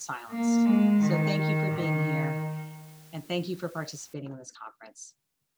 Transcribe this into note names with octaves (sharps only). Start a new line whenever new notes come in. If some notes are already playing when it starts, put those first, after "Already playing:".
A#3
G#3
D#3
D#3